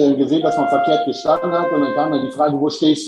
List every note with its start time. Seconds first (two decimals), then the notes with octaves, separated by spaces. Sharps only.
0.43 F5
1.29 C5